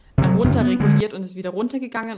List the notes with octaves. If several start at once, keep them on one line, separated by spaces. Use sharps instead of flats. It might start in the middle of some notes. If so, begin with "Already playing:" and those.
C3 F#3
F#2 C#3
B3
D3 G#3